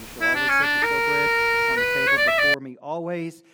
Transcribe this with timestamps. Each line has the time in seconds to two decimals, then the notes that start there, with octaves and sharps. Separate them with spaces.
0.21 E4
0.35 D4
0.48 C#4
0.62 D4
0.83 A#4
1.76 B4
2.07 C#5
2.17 D5
2.27 E5
2.38 D5